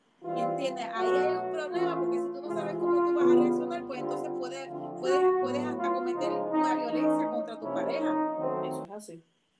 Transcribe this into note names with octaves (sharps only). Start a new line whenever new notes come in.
E3 G3 C4 F4
B2 F#3 A3 F#4
E3 A3 C#4 F4
C3 E3 G#3 F4
F4
C#3 E3 G3 B3
D3 G3 C4 F4
D3 F3 A3 C4 F4
F#4
A2 F#3 B3
F4
C#3 F3 G#3 C#4 D#4
D#4
E3 A3 C#4 D#4
C3 F3 A#3 C#4 E4
D#4
D#3 F#3 A3 C4